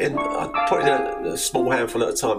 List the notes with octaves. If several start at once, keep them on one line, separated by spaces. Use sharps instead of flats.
D4 E4 C#6
F5 A5 D6 E6
G4 G#4 F5 G#5
F4